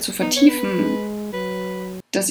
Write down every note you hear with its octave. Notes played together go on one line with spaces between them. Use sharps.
B3 D#4
C#5
B4
G#3
F#3 B4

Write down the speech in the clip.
zu vertiefen, dass